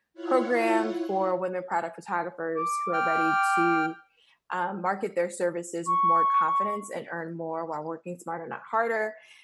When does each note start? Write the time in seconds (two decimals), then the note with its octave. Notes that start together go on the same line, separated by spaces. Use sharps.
0.14 E4 F4 C#5 F#5
2.57 D6
2.93 G5 F6
5.87 C#6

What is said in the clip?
program for women product photographers who are ready to um, market their services with more confidence and earn more while working smarter, not harder.